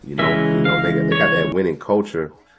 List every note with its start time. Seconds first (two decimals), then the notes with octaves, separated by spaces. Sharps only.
0.18 C#3 E3 G#3 C#4 E5
0.65 F5
1.12 C#5